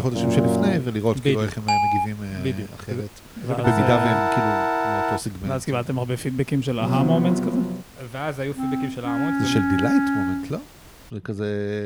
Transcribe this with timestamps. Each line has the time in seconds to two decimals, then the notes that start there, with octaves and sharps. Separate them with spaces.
0.14 F#2 A#2
1.68 G#5
3.64 E4 A#4 F#5 A5
6.79 C3 F3 F#3 B3
8.54 C4
9.04 C#4